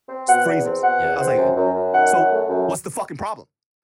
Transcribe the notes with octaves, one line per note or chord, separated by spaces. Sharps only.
C4
B2 F#5
E2
C4
B2 F#5
E2
C4
F#2
F#2
F#2
D#3 F#5
F#2
A3
F#2